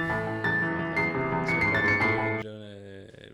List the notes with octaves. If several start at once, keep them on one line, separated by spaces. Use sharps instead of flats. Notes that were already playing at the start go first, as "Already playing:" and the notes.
Already playing: E3 A6
A2
A2
E2 A6
E3
E3
E2 C7
C3
E2
E3 C#7
G#2 C7
A6
G#2 C#7
A2 C7
A2